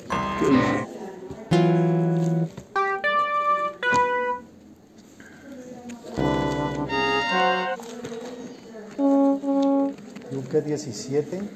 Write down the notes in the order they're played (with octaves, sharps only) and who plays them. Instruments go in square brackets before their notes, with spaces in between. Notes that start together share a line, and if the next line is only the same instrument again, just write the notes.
[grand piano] E1 C2 [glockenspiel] C6
[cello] A2 C3 [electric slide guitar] C4 D4 B4
[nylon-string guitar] E3 F#3 F4
[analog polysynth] G4
D5
B4
[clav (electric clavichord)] C2 [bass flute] D3 [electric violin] B4
[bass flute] G#4 [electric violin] F5 A#5
[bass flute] F#3 [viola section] C5 F#5
[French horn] C#4
C#4